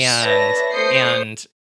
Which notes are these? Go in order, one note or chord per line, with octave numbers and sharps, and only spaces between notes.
B4 C#5 D5 E5 A5 A#6
A3 C5 D#6 G6 C7 C#7